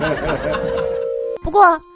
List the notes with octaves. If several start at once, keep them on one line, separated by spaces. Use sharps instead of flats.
D5
C5
A#4
C5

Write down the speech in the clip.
”不过